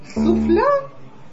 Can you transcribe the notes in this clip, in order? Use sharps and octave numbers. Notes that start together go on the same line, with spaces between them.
D2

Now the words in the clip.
суфля